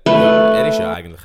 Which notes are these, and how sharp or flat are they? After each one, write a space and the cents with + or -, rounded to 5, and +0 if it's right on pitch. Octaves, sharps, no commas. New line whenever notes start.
A3 +0 B4 +0